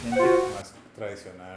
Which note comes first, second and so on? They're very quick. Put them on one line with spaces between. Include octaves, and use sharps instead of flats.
F#5 C5 F4 F#4